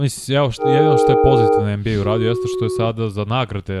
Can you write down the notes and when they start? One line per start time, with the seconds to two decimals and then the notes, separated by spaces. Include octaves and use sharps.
0.60 D#4 G#4 A#4 G5
2.01 F#4